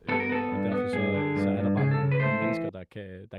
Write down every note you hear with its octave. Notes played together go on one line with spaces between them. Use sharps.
B3 A4
A#4
B3 A4
G2
B3
G2 G#4
D3
G2
G2
C#3 G#4
A4
C#3
B4
A3 C5
E3